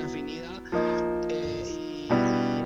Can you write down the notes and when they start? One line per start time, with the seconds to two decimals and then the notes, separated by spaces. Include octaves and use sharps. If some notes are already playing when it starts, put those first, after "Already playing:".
Already playing: F#3 B3 E4
0.72 F3 A#3 D#4
2.10 B2 G3 B3 E4